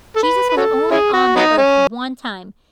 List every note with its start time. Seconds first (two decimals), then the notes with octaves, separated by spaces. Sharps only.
0.16 A4
0.23 B4
0.49 B4
0.57 C#4 F#4 A4
0.91 C#4 E4 G#4
1.13 F#4
1.36 F#3 B3 D#4
1.58 C#4